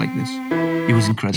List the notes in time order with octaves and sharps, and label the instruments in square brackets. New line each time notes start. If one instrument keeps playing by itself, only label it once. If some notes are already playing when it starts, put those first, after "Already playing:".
Already playing: [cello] C4
[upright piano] E3 [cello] E4